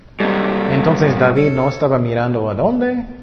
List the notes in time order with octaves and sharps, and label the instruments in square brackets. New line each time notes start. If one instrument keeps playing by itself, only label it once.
[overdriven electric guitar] G#2 C3 [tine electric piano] G3 [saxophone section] D4 G4 A4
[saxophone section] A4 C#5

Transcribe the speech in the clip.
Entonces David no estaba mirando a dónde,